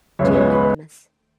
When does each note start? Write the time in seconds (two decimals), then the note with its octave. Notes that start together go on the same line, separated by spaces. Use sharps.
0.19 C#2 C#3 G#3 B3 C#5 E5
0.36 C#5
0.52 B4